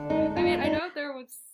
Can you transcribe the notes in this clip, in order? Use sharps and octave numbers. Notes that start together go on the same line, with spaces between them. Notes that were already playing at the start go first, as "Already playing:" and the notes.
Already playing: D3
G#3 D#4
B3 F4
D#4